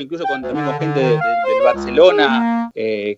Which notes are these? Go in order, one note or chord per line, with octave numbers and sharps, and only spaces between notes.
G5
D2
D3
D3
D#3
F5
C5
C#5
C#2
G#4
A#3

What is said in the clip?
incluso con, también con gente del Barcelona, eh,